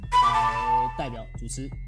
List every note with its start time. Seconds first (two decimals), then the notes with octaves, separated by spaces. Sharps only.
0.13 B5
0.23 D6
0.33 A5